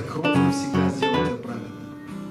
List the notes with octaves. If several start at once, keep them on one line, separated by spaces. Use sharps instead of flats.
D4
F#2 C#3 F#3 C#4
F#2 C#3 F#3
A4
E2 D3 F#3 B4